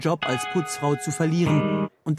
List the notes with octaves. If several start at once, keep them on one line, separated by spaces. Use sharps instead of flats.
G#4 F#5
D#3 G3 G#3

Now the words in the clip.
Job als Putzfrau zu verlieren und